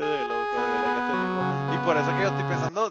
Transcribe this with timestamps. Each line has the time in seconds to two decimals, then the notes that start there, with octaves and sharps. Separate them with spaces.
0.02 G#4
0.30 G#4
0.57 B3
0.85 B3
1.13 F#3
1.41 C#3
1.68 B3
1.96 C#3
2.23 C#3
2.52 B2